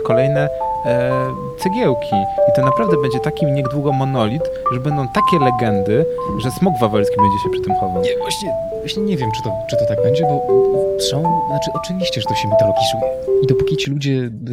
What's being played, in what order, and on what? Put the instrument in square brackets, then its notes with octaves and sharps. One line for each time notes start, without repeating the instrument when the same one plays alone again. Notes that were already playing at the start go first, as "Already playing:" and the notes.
Already playing: [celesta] A4
E5
C5
A5
D5
C6
B4
A5
D5
G5
D5
C6
A4
G5
D5
D6
G5
C5
C5
D6
G5
C6
F#5
B4
B4
C6
F#5
F#5
B4
B5
F#4
F#5
B4
A5
E5
A4
A4
A5
E5
D5
B4
F#5
G4
D5
B4
A5
E5
D6
C5
A5
E5
G5
C5
G4
G4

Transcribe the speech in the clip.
kolejne e, cegiełki. I to naprawdę będzie taki niedługo monolit, że będą takie legendy, że smok wawelski będzie się przy tym chował. Nie, właśnie, właśnie nie wiem, czy to, czy to tak będzie, bo są, znaczy oczywiście, że to się mitologizuje. I dopóki ci ludzie